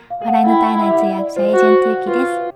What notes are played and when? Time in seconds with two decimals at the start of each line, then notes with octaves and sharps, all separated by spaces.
0.10 F5
0.28 F#5
0.46 E4 G5
0.64 F#5
0.82 E5
1.00 D#5
1.18 D5
1.37 C5
1.54 F#4
2.08 F4 B4